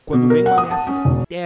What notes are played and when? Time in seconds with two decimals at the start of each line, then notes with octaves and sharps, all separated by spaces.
0.13 B2
0.30 A#4
0.46 F#5
0.58 D#6
0.71 A5
0.87 C#4
1.05 E1